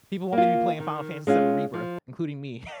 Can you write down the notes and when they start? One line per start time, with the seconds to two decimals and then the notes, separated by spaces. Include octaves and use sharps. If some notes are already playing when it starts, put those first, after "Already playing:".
0.33 A#3
0.38 F4
0.80 D#3
1.27 G#3 C#4 F4
1.74 F3